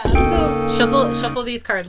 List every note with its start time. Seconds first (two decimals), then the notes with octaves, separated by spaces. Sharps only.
0.15 C#3 A#3 D#4 A4 G5